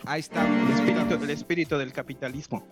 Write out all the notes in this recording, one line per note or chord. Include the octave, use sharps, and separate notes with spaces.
G3 A3 A#3 D4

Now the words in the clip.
Ahí estamos, El ahí espíritu, estamos. el espíritu del capitalismo.